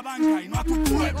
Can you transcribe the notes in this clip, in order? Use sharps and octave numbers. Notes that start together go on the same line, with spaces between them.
D#4
E4
D#4
C#4
D#4